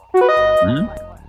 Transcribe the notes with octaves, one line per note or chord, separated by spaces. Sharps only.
F#4
B4
D#5